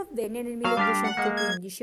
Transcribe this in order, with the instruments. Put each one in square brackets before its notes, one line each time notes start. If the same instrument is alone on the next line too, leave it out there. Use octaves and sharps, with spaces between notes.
[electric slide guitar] F#3 [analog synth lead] F5
[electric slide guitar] G3 D4 G4
[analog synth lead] F#5
[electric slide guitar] G#3 A#3
[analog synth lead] G#6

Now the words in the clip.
avvenne nel 1215